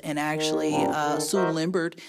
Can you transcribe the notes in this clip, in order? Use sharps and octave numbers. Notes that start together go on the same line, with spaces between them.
D#3
F#2 A#2 G3 A#3 C4 D4
D3 D#3 A4
F#4 A#4 C5 D#5 E5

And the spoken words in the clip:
And actually, uh, Sue Limber